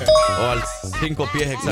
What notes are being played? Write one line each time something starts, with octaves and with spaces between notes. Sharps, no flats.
D#5
C#6
E6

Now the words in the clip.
o al 5 pies exacto.